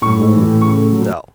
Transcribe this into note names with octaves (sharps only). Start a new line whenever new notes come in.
A2 C#6
A3
E3
A2
C#3 C#6
A3
F#3